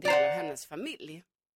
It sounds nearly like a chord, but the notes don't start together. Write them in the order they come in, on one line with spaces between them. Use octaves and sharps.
D5 A#5 C5 F#5